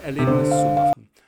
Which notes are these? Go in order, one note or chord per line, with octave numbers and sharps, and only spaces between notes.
C3
D3 C5
F5
F5